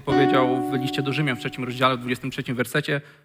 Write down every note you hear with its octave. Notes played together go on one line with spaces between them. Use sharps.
D4 F#4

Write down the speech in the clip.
powiedział w liście do Rzymian w trzecim rozdziale, w 23 wersecie,